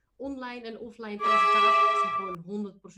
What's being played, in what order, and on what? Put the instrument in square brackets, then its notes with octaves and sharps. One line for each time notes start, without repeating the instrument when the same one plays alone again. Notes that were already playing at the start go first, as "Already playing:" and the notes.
[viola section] G#4 E5 [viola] D6